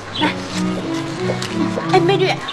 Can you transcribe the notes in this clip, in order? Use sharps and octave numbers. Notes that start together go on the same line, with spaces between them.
B2 F#3 C#4
B2 F#3 D#4
C#3 E3 E4
B2 F#3 F#4
A2 F#3 E4
C#3 E3 E4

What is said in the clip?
来。哎，美女，